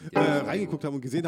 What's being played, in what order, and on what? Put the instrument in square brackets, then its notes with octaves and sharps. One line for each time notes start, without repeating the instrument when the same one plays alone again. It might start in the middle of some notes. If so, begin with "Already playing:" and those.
[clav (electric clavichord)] D3 G3 C4 G#4 B4